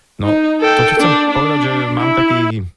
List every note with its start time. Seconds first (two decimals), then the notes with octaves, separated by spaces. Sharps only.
0.24 D#4
0.61 A4 G5
0.99 D4
1.31 D4
2.00 E4